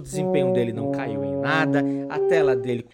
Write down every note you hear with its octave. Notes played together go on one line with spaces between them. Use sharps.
F#3
C#3
G4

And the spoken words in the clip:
desempenho dele não caiu em nada, a tela dele